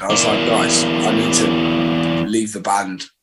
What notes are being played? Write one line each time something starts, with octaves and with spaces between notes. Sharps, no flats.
E2 A#3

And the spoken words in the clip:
I was like, guys, I need to leave the band.